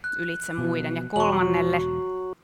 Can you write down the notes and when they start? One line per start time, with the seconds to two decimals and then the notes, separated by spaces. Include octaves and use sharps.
0.04 F#6
0.58 B2 F3
1.16 E1 F#3 C#6 F#7